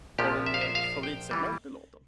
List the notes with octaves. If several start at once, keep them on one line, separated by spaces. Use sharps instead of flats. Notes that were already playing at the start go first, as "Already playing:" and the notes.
A#1 A#2 F3 G4
E5
F5
E5
F5
G5
E3 G3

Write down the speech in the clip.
har du något mer favoritsegment i låten?